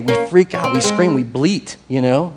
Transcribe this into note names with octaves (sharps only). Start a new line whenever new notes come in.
A#3 C#4
C#4
C4
A#3
G#3 C4